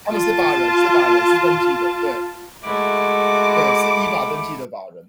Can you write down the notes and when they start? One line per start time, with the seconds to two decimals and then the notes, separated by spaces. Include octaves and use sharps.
0.10 F4 A5
2.63 G#3 A3 E4 F#4 D6